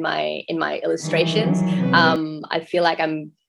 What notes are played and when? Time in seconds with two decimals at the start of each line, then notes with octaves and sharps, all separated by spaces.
1.01 D#3 E3 G3
1.37 F#3
1.78 C3 C#4 B4